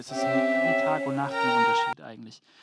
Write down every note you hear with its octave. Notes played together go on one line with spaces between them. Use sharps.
C4 C#4 G4 E5
C#4
A#4 G5 A#5